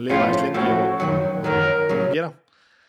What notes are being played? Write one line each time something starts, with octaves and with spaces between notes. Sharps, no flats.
A2 F3 A3 C#4 F4
A2 F3 A3 C#4 F#4
F#2 D#3 F#3
F#2 D#3 F#3 A#4
C#3 F#3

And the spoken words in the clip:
að lifa aðeins lengi og, og, og, og þau gera.